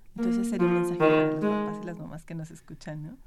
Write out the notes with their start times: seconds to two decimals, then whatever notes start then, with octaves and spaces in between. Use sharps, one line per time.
0.18 A#3
0.59 F3
1.00 D#3
1.42 G#3